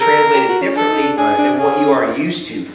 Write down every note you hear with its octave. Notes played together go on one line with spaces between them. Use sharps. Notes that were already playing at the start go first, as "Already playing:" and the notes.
Already playing: A4 A#4
G4
F#4
C#4
D4 A4
D#4
D4
D4 G#4
D4
C#4 G#4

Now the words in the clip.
translated differently Right. than what you are used to.